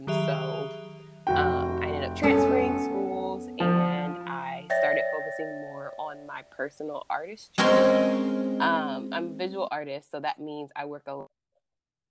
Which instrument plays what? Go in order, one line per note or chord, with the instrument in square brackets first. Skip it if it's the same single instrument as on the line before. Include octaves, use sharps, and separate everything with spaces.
[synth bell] D#3 F#3 G4 G#4 E5 F7
[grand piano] F1 F#4 G5
[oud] B3 C#4 A4
[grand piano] F3
[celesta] C#5 D5 E5 G5 A6 A#6
[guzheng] G#3 C4 C#4 A#4 C6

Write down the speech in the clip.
And so um, I ended up transferring schools and I started focusing more on my personal artistry. Um, I'm a visual artist, so that means I work a lot